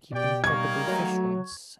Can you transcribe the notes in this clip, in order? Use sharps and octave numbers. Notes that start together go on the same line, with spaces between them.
B2 G4 D5 G5
D#3 G3 A#3 C#6 G#6
F#3 A3 A#5